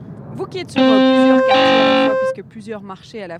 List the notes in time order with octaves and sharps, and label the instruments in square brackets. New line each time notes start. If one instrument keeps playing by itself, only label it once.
[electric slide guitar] C4 [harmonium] C5
[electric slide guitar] C#4 G5